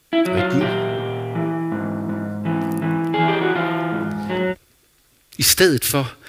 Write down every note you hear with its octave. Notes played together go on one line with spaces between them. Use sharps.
E4
F#3
F4
A#2 G4
A#2
E3
G#2
G#2
E3
E3
G#4
E3
G4
F#4
E3 F4
G#2
F#3